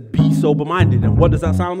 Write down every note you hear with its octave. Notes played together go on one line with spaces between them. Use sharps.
D#3 G#3 C4 C#4
G#2 C#3 F#3
D2 G#2 G#3
F1 A#1 A2 D3
F#2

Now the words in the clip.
be sober minded. And what does that sound